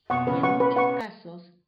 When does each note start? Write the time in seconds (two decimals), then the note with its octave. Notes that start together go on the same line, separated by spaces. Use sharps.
0.10 B2 F#5 C#6
0.27 C#3 B4
0.43 F#5 C#6
0.60 B4
0.76 F#5 C#6